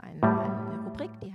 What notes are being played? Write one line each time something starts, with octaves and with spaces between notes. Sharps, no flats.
A2 G3